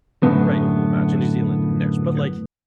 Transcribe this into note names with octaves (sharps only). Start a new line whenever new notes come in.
F#2 A2 D3 B3